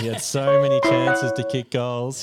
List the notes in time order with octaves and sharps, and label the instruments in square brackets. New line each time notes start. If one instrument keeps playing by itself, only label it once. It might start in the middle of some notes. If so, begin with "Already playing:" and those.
[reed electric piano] C#5
[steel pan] E4 C6
F#5